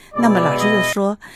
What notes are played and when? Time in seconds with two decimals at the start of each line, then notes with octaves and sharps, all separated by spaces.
0.14 B2 G#3 B3 E4 D5
0.61 D#5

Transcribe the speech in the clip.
那么老师就说